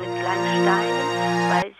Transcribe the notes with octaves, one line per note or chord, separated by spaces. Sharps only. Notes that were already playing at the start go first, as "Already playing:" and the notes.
Already playing: A#2 F3 A#5
A#5
G#5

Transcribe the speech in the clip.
mit kleinen Steinen, weil